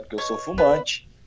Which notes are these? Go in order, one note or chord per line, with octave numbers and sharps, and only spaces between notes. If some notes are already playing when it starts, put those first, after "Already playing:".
B2 C#5
B3 B4